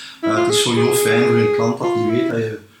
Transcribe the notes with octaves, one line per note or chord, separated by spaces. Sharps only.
E4
F4
G#4
G#4
F4
E4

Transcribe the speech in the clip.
Uh, het is sowieso fijn voor een klant dat hij weet dat je